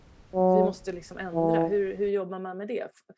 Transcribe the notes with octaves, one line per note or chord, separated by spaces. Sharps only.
F#3
E3